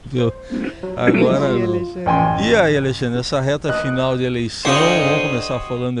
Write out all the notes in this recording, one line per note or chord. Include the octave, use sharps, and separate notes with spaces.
C5
F#3
G#3
F4
A1 G5 G#5 C6
D#5 F#6
D3 C4 F#4 G4 C5 C#5 D#5 F5